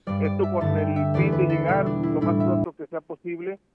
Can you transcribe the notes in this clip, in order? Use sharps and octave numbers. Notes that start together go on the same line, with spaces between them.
G2 G3 D5
D5
E5
G2 D3 A3 A5
G5
E5
E2 E3 A3 D5
B4
A4
B2 G3 E4
D4
E4
A2 G3 E4
E5